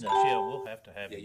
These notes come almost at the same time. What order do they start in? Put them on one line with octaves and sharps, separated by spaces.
B5 A5 G4 G5